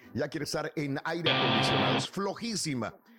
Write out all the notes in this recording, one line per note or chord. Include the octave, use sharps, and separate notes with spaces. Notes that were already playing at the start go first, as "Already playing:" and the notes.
C#2 C3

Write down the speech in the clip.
Ya quiere estar en aire acondicionado. Es flojísima.